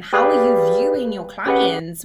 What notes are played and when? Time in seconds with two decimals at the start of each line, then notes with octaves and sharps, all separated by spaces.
0.13 G4 G#4 B4 D5 F5 G5
1.46 C#4 G4 G#4 B4 D#5 F#5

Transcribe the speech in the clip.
How are you viewing your clients?